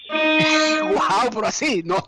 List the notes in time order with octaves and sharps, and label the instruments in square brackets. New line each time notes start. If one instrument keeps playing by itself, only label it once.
[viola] D#4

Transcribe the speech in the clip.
wow, pero así, no.